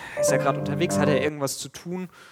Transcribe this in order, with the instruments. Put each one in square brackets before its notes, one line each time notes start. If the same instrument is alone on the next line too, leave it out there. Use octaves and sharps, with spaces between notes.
[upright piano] D5
D3 C5
G2
G2
C5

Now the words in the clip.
Ist er gerade unterwegs, hat er irgendwas zu tun